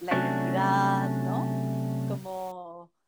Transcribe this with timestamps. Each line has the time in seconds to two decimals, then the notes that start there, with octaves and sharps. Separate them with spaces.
0.11 C3 F#3 A3 C#4 D4 F#4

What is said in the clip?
la identidad, ¿no? Como